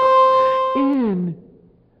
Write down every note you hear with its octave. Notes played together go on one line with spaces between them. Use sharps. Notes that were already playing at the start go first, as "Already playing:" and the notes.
Already playing: C5